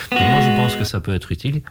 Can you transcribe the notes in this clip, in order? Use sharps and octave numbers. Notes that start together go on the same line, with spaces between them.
G#3 B3 F#4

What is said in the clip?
Donc, moi, je pense que ça peut être utile.